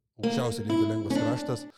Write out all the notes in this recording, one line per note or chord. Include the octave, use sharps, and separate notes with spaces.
A#3
E4
C#4
D4